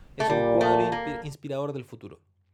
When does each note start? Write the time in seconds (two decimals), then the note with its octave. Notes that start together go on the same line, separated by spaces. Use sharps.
0.20 A3
0.29 A#2 G3
0.61 A3
0.92 A#3